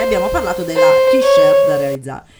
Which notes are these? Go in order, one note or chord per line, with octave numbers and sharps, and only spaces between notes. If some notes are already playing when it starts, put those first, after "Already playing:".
Already playing: C5
C5
C#5